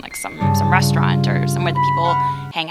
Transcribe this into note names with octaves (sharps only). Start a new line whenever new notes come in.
C7 C#7
G2 C#3 G3 A5
F4
B5
F#5 F6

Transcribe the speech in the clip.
like some some restaurant or somewhere that people hang